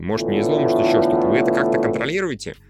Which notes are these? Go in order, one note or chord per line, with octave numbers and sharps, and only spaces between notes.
A2 D3 E3 A3 B3 F4